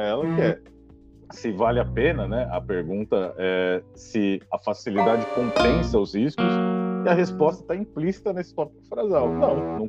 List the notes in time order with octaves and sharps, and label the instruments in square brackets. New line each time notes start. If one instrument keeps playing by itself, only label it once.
[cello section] E3
[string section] B1
[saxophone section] C#3 D4 D5 [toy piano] G4 F5 A#5
[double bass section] B1 F2 A#3 [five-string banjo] F4 D#5
[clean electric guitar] F#3 A#3
[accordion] E2